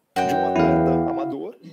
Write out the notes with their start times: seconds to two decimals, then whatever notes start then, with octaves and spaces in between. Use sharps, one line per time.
0.16 F#2 F#4 G5
0.56 E2 E4 F5